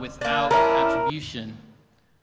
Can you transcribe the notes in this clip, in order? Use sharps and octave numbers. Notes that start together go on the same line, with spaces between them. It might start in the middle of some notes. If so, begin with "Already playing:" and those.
A#3 D4
C#4 D4 E4 A#4